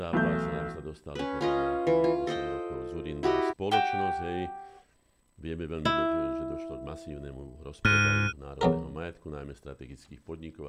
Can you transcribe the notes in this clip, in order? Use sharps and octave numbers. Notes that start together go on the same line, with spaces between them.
B1 E3 A3 G6
C#4 B4
C#4 F4 D#5
E3
F4
A4 C5 D#5 G5
E4 F#4 G4 D#5
F#4 G4 G5
E4
G#2 F6 F#6 D#7
E2 F#3 A#4